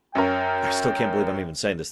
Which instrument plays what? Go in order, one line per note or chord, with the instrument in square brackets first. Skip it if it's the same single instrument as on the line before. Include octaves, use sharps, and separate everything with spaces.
[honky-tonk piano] F#2 C#4 A#4 [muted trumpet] G5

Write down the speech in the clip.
I still can't believe I'm even saying this.